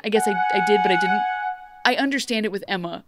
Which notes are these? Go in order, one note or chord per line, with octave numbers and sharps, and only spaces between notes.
F#5 G#5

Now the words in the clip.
I guess I, I did, but I didn't. I understand it with Emma.